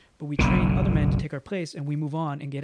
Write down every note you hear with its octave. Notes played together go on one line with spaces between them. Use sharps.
F#1 B1 D3